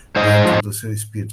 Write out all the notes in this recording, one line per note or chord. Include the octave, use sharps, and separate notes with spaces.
G#2 C5 D#5
F3